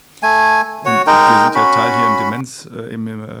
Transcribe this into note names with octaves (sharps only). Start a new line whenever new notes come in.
A3 G#5
F#4 C#5
G#3 D#4 A#4 G5
C#4 F#4 B5